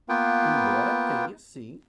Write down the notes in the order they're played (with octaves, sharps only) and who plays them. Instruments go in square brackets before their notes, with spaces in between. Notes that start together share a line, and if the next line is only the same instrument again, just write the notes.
[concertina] A#3 B3 F4 B4 G5